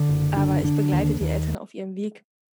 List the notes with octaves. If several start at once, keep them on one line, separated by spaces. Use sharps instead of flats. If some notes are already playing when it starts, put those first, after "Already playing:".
Already playing: D3
F#1
D3
D3
D#2
D#2